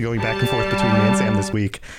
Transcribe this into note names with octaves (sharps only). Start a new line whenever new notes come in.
G3 A5